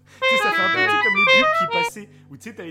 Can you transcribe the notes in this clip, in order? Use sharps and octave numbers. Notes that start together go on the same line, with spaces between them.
C5
G#4
E4
F#4
G#4
B5
D6
C5
D#5
E5
A#4